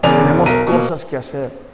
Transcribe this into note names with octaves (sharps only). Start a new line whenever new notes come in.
E1 E2 C#3 D5 G#5 F7
B1 A#4 D#7
B2 A#3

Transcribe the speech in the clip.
tenemos cosas que hacer,